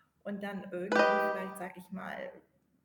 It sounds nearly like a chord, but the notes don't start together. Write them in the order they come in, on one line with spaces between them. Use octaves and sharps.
B4 G4 D#5